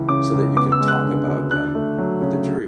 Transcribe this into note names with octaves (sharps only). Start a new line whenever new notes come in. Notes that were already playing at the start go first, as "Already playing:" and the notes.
Already playing: C#2 E3
C#3 D6
C#2
B3 D6
E6
G#3
F#6
D3
D2
D4 F#6
A3
F#3
C#3